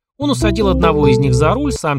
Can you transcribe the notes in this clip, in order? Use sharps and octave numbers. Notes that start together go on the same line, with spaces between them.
B2
C2 E4
C2 C4
G3 A4
B2 A4
C2
C2